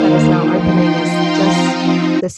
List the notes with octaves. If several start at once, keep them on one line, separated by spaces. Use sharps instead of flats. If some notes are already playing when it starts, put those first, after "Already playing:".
Already playing: D#3 A#3 D#4 C5 F5
F3 D#4 D#5 G5
G5 C6
G5 C6
F5 A#5
F3 C4 D#4 D#5 G5